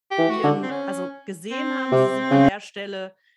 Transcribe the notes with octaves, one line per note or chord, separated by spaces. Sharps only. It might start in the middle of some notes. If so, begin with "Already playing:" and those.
G4
E3
F#4
D3
C4
C#4
C4
C3
C#3